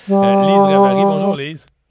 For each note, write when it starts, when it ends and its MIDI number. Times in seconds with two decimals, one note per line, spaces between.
0.07 1.31 55